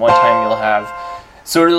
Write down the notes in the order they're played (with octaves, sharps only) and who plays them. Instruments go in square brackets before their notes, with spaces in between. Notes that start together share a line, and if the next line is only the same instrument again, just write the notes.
[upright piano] C5 F5 A5 C6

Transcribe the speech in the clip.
one time you'll have sort of